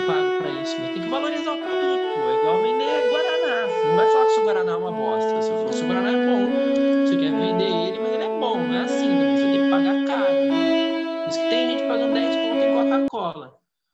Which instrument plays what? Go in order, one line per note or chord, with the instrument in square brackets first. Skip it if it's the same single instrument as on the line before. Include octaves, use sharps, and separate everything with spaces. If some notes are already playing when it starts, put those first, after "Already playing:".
Already playing: [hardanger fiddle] F#4
E4
F#4
A4
B4
A4
A3
B3
C#4
A3
A3
B3
C#4
C#4
E4
E4
E4
C#4
E4
C#4